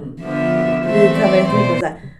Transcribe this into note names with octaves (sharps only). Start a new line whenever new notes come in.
D3 F3 B3 E5
E3 A3 C4 E5
D5
B2 C5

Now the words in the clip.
Mm. Vi tränar jättemycket på så här,